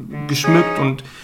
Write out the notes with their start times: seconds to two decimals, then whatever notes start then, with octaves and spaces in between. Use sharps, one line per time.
0.11 D3
0.44 C#4 D#4 G#4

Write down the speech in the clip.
geschmückt und